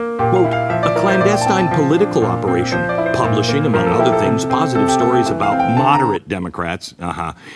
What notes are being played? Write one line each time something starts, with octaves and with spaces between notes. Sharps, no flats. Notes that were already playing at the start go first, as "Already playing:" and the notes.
Already playing: A#3
A#2 G4
F5
E4
F5
F3 E5
D5
E4 A#4
C5
A#2 D5
G5
A5
C4 G5
A5
F3
D4
A#2
C4
F3 C5
D5
E4
C5
A#2
A#3
F3 A#4
A4
E4 G4
A4
C3
C4
C3 A4
G4
A3 A4
G4
E3
F5
C4
G5
D3 A5
A#5